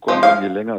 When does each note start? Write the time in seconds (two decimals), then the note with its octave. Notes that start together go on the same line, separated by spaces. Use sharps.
0.08 F3 G#3
0.23 F5